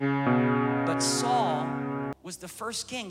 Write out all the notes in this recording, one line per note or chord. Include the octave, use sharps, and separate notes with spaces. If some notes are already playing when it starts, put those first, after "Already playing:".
Already playing: C#3
B2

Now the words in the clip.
But Saul was the first king.